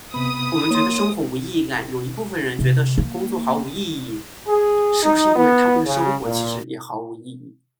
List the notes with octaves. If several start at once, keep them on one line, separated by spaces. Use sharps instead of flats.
C3 B3 B5 D#6
A#3 C#5 C6
C3
A#3
G#4
D#4
B3
C#3
A#2